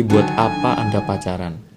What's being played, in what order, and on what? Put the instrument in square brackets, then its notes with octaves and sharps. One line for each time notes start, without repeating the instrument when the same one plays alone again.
[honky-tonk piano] D3 A5 [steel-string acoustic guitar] D#3 F#3 [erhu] G#5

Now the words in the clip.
buat apa anda pacaran.